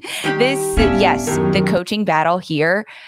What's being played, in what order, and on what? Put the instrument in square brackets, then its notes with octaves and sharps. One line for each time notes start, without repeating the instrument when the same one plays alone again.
[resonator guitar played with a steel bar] D#3 G4 [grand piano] G3
[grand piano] A2 G3 F5 [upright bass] B3 [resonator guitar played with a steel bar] C#4 D4 E5
[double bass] F#2 D#3 [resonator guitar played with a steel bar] A2 [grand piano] G4 A#4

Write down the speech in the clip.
this, yes, the coaching battle here.